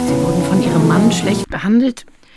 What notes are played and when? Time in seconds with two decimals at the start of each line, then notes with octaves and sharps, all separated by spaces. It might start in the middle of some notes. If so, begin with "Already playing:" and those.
Already playing: E2 B3
0.08 C#3 E3
0.23 E2
0.37 C#3 E3
0.51 C3 B3
0.66 F3 G#3 A#3
0.80 C3 A3
0.94 F3 G#3
1.10 C2
1.23 A#2 G3 A#3